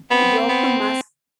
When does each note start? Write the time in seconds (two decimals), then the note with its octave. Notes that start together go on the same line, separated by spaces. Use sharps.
0.11 B3 C4
0.49 B3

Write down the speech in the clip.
yo opto más